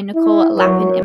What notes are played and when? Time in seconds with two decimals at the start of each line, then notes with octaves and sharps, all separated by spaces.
0.14 E4
0.57 F#3 A#4 C#5 C#6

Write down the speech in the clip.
Nicole Lapin in